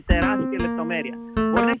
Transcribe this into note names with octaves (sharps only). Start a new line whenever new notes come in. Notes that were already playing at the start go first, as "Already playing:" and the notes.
D4
C4
A#3
A3
A#3